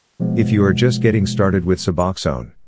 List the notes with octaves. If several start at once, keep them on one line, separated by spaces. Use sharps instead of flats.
B2 F3 G#3 B3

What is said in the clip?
If you are just getting started with Suboxone,